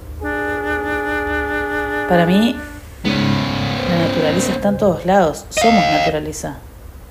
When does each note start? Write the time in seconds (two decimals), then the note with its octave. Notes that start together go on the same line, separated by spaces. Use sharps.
0.22 D4 G#4
3.05 G#2 C#3 B3 C#4
3.77 C5
5.58 D#5 F5